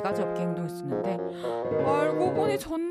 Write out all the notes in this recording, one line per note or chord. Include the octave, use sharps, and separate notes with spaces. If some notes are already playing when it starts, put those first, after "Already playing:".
Already playing: G#3
F3
G#2
A#2
F#2
B2
A#2
B2 F3
D#3
C#3
D#3
C#3
D#3
C#3